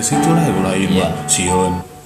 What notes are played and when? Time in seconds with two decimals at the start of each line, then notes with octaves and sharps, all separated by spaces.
0.12 E2 D3 A3 G5
1.47 A5